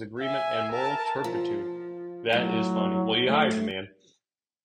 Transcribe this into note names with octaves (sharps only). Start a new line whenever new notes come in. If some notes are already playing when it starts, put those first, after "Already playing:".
E5 G#5
A#4 A5
F3
A2 F#3
A3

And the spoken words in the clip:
agreement and moral turpitude. That is funny. Well, you hired the man.